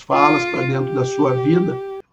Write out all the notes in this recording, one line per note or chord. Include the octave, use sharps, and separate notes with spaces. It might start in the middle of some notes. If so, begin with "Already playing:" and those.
F4
G4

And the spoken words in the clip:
falas, para dentro da sua vida,